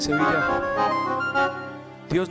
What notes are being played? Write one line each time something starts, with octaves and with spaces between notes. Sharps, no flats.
F5
C#4 F4 G#4 F#5
D#5
F5
C5
G#3 C4 F4 C#5
C#5
G#3 C4 D#4 G#4 D#5
C6
C4 F#4
F6
C#4 F#4 F6